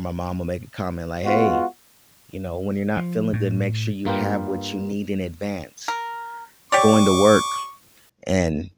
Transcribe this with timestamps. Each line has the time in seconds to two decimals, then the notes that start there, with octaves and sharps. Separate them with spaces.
1.26 G#3 B3 F4 F#4
2.97 F3
3.33 A2
4.05 G2 A#3 F4 B4 G5
5.88 A#4
6.72 G4 C#5 D5 C#6 D6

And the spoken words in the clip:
my mom will make a comment like, hey, you know, when you're not feeling good, make sure you have what you need in advance. Going to work and